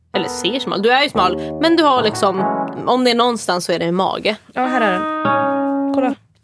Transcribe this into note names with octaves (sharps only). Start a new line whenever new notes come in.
B3 A4 A#4
D#2
A2 D#3
F#4
E3 F#3 G#3 A3 C#4
D#4
C#4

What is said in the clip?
Eller ser smal, du är ju smal. Men du har liksom, om det är någonstans så är det en mage. ja, här är den. Kolla.